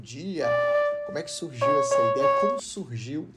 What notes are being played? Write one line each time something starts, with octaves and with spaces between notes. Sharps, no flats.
D5
C#5
C#5
C#5